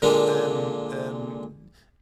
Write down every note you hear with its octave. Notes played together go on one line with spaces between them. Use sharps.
A#2 D3 G#3 A#3 D4